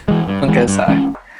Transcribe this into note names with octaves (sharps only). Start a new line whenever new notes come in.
E3 G#3
G2
E3 G#3
G2
E3 G#3 C#4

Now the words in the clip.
nunca se sabe.